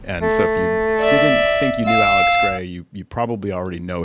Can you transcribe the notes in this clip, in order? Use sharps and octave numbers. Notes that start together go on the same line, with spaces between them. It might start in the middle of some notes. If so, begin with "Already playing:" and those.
A3
D5 E5
F5 E6